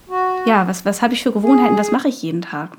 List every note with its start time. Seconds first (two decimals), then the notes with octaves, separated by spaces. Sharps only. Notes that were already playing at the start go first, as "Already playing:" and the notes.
0.09 F#4
1.42 G#4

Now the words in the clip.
ja, was, was habe ich für Gewohnheiten, was mache ich jeden Tag?